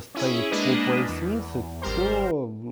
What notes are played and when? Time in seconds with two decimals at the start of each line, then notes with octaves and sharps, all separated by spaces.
0.15 C#4 E4 G#4
0.51 G#3 A#3 D4 B4 D#5
1.09 E2
1.82 G#1 G3 A#4 C5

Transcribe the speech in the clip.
стоит по пояснице, то